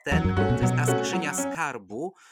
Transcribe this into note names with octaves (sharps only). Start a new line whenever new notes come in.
E2 F#3
F#2
G2 A3 C#4 F#4
B2
B2 F#3
A3 C#4 F#4
F#3
C#4